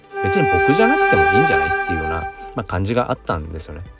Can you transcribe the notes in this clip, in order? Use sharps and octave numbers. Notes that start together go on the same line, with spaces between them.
G4 G5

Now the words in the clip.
別に僕じゃなくてもいいんじゃないっていうような、まあ、感じがあったんですよね。